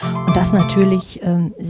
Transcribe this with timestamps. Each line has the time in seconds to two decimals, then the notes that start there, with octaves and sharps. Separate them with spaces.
0.02 C3 F3 A3 D6
0.15 C6
0.28 C3 F3 A3 D6
0.59 C3 A3 D6